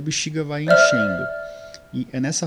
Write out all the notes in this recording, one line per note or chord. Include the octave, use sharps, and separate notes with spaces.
C5 D5 E5 F6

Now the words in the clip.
bexiga vai enchendo. E é nessa